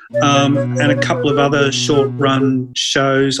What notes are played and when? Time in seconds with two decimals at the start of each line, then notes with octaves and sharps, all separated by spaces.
0.14 B2 D5
0.34 C#5
0.55 C#5
0.75 C5
0.86 C5
0.96 C#5
1.12 C5
1.17 B4
1.27 A4
1.37 B2 A#4
1.57 A4
1.90 A4
1.98 G#4
2.19 A4
2.39 G#4